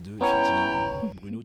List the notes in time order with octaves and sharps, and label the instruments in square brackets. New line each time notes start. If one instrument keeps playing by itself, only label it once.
[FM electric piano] B3 C#4 C#5 [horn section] E4 G5 [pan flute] A#5